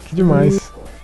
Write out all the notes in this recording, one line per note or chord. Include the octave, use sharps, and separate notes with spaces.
F3
G3